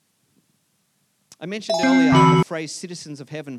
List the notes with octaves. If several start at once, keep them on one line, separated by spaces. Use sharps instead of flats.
E5 G#5
C4
D3 E3 F#4 B5